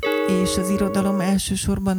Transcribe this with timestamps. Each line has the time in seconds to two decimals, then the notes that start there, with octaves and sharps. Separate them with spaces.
0.03 D#4 G#4 A#4 C#5